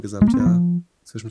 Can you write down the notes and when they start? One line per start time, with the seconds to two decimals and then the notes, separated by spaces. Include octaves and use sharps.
0.22 G#3
0.28 A#3
0.34 C4
0.40 B3
0.46 F3